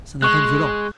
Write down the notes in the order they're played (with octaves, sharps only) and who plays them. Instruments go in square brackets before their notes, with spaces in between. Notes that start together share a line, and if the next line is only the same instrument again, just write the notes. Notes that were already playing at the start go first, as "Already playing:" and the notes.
[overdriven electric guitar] G#3 [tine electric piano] C#6 F#6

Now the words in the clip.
Ça n'a rien de violent.